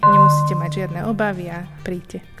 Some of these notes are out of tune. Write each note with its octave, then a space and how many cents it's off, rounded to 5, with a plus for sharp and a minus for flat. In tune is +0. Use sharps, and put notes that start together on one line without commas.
D3 +20 C6 +0